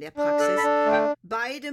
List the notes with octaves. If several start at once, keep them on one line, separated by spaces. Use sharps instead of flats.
D4
A4 F#6
B5
D4
A3
G5